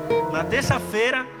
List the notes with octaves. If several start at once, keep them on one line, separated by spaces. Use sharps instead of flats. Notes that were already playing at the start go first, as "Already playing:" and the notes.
Already playing: D#3
F2 A#4
F2
F2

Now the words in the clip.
Na terça-feira,